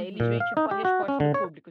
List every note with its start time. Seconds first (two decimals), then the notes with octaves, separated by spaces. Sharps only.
0.20 A#2
0.40 F5
0.57 D#4
0.71 G4
0.85 F#4
1.08 C#4
1.20 D3
1.34 C#5